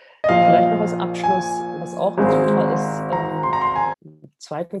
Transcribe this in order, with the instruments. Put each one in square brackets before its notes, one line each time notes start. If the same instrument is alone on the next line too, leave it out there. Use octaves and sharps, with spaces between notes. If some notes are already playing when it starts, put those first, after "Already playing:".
[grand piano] D#5
[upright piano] A#1 A#2 F3 [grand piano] F5
[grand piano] G#5
[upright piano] G#1 G#2 G#3 C4
[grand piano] A#5
C6
A#5
C6
G#5